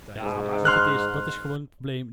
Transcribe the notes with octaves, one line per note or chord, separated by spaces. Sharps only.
G#2
C6 F6 F#6